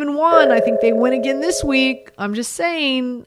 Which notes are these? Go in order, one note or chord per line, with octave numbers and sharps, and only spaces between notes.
G#4 A4 C5 C#5 D#5 E5